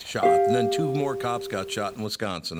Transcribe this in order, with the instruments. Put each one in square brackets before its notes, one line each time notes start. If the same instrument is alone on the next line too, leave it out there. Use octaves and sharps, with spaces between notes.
[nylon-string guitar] G4 F5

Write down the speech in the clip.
shot, and then two more cops got shot in Wisconsin.